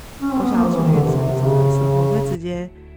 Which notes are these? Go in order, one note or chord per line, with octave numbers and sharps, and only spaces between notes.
C#4
C4
B3
A#3
F3
E3
D#3
D3
C3
C3
C#3